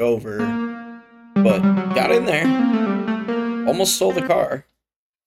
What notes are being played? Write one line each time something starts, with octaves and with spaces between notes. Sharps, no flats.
A#3
G3
F#3
G3
F#3
F#3
C4
A#3
A3
G3
A3
A#3
C4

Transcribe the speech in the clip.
over, but got in there. Almost stole the car.